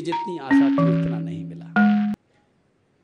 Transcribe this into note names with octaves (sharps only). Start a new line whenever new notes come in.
A#5
C#4
E3
G#3